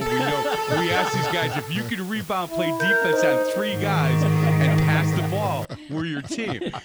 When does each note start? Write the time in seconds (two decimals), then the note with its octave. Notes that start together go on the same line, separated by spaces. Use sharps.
0.01 A4
2.50 E4
2.80 A#4 G6
3.13 D#4 C5
3.71 G#2 D#3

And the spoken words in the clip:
We know we ask these guys if you can rebound, play defense on three guys, and pass the ball, we're your team.